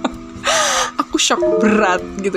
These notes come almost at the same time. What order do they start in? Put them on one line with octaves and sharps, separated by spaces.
F4 D#5 E4 A4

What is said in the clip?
Aku shock berat gitu